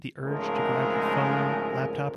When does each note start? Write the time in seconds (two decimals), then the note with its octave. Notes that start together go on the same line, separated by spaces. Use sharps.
0.23 G#1 C#3 F3 G#3 A3 A#4